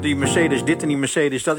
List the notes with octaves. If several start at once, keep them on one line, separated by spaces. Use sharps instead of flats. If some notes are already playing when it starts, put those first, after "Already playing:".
Already playing: F#2
C3 F3 A#3 D4 G4